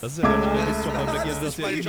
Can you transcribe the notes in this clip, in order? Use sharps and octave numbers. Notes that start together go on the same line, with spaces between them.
C#2 A3 A4 D6 E6 G#6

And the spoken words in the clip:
Das ist ja gar nicht Nein, Blackies Job, weil das Blackie ist hatte das nicht ja mein irgendwie.